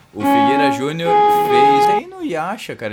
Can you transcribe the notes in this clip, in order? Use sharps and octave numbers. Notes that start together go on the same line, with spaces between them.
C#4
G#4
G#4